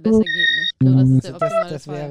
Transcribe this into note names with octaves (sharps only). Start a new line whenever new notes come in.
A3
A#6
C3
E5